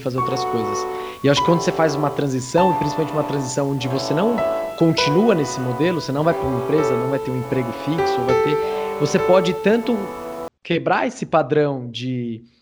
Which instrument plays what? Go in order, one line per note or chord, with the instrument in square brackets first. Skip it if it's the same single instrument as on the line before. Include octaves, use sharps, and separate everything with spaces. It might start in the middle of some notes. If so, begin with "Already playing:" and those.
[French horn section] G2 F#3 B3 F#4 A4 [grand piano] C#6
[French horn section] D3 A3 C#4 G4 [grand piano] B5
[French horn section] E2 C#3 G3 D4 [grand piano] A5
[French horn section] G2 D3 A3 C#4 E4
[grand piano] E5
[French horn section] F#2 C#3 E3 B3 F#4 [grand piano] B4
[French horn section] A2 G3 C#4 G4
[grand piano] A4
[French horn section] D2 C#3 E3 A3 C#4
[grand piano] G4
A4
[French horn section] F#2 D3 G3
[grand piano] A4
[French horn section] C#3 E3 B3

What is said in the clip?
fazer outras coisas. E acho que quando você faz uma transição, e principalmente uma transição onde você não continua nesse modelo, você não vai para uma empresa, não vai ter um emprego fixo, ou vai ter, você pode tanto quebrar esse padrão de